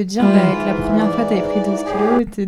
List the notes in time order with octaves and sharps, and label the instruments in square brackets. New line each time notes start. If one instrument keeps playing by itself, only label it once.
[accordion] G#2 E3 [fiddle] E4 F4
[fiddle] D5
[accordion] A2 G4 G#4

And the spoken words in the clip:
dire bah, que la première fois tu avais pris 12 kilos